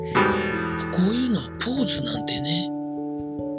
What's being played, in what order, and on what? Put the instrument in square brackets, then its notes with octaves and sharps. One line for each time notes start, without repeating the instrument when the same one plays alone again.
[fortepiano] G#2 B2 G3